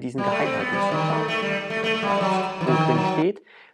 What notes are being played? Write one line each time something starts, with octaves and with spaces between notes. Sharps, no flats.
G3
A3
C4
B3
G3
D#3
A3
A3
G3
A3
A3
A3
G3
F#3
E3
D#3
F#3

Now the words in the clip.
diesen Geheimhaltungsvertrag unterschreibst, wo drin steht,